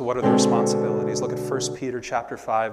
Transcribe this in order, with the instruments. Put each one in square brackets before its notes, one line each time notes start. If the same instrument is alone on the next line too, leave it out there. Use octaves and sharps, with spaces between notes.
[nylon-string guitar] B2 D3 G#3 C4 G5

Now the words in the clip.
What are the responsibilities? Look at 1 Peter chapter 5.